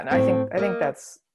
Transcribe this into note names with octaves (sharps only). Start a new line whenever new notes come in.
A2 C4
A#3 D#5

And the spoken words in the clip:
and i think i think that's